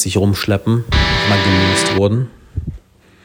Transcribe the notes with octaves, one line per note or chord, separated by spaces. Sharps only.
E3 G3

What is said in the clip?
sich rumschleppen, auf einmal gelöst wurden.